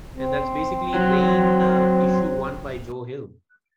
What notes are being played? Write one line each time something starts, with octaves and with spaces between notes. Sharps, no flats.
C4
F#3